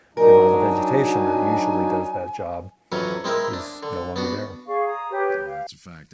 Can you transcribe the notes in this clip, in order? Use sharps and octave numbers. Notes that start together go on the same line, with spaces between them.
F#3 D4 D#4 A#4 G#5
F2 E3 F#3 C#4
G#3 C4 E4 A#4
D4
D3
B3 D4 F#4
G#4 D5 F5 C#6
A#5 D#6
G4 B4 C#5
F5